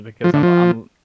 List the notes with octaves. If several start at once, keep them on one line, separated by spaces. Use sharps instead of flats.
F3
D3
F3